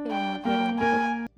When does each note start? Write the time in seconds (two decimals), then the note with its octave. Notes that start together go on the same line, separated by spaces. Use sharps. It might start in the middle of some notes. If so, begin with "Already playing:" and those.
Already playing: D4
0.11 G5
0.45 A#3 A#4 G5
0.80 A#3 A#4 G#5